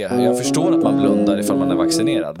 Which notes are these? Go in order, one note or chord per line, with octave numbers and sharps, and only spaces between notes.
B2
C#3
E3
C#3
G#2
G#2
C#3
E3
E3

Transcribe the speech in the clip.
Jag förstår att man blundar ifall man är vaccinerad.